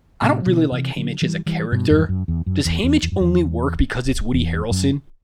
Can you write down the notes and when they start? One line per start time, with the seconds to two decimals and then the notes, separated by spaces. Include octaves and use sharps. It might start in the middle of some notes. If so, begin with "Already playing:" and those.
0.22 A2 C3
0.46 B2 D3
0.72 C3 E3
0.96 D3 F#3
1.22 E3 G3
1.46 E3 G3
1.72 G2 B2
1.90 E2 G2
2.09 F#2
2.28 E2
2.46 F#2
2.65 E2
2.83 E2
3.03 E2
3.12 F#2
3.20 E2
4.33 E2
4.71 F#2